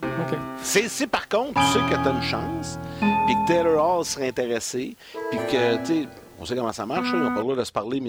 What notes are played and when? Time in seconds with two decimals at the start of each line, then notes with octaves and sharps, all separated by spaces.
0.03 C3
1.56 E1 C#4 G5 G#5 B5 D#6 D7 G7
3.02 G#3 A5 D#7
5.14 E4 A4 A#4 B5
5.37 A#2 C4 D5 G5
5.55 B4 D5 E5 G#5
6.97 B3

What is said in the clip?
OK. Si par contre, tu sais que tu as une chance, puis que Taylor Hall serait intéressé, puis que, tu sais, on sait comment ça marche, là, ils n'ont pas le droit de se parler, mais